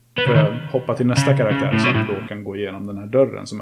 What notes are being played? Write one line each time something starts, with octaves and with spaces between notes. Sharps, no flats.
B3
C#3
D#3
C#3
C#3
A2
B2
A2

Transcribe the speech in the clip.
får jag hoppa till nästa karaktär som då kan gå igenom den här dörren som